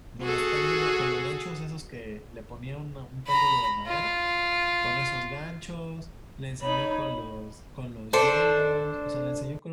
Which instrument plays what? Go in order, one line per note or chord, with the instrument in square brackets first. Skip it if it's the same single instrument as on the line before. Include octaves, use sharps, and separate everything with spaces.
[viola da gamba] F#4 G#4 A4
[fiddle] A#5 B5
F4
[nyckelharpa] D#4 B5 [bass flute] C#5
[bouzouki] D4 A4 C5